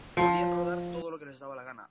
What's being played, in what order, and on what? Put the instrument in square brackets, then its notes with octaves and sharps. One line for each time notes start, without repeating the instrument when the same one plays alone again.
[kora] F3